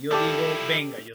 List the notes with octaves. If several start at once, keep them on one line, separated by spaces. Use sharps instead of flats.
F3 E4 G4 A4 D5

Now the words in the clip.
yo digo, venga, yo